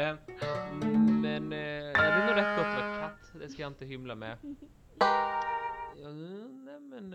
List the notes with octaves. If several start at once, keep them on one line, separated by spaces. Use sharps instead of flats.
F#4
D3
F#3
A3
E2
F#3
G#3 F6 A6
G#3 G4 A#4 B4